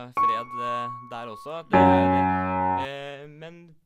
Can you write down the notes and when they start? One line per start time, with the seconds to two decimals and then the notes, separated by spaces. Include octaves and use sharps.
0.17 C#6
1.73 F#2